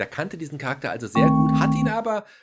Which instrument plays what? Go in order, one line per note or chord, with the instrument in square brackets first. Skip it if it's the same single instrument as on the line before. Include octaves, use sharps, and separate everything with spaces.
[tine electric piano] C2 D#3 A3 C4 G5 C#6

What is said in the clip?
Er kannte diesen Charakter also sehr gut, hat ihn aber